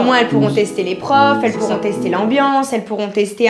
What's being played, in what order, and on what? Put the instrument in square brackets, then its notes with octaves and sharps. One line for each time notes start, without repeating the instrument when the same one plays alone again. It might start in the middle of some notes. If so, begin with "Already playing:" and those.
Already playing: [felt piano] E3 B3 D4 G#4
[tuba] C#3
A2
[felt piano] E3 A3 E4 G#4 B4
[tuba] B2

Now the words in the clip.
Là, au moins, elles pourront tester les profs, elles pourront tester l'ambiance, elles pourront tester